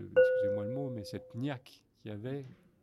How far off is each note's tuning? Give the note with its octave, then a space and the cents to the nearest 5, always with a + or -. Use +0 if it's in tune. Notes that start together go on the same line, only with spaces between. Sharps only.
C5 -40